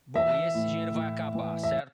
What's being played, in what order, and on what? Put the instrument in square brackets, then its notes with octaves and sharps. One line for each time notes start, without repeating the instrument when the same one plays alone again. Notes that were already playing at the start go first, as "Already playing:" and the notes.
[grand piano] E3 E5
A2
A2
E3
E5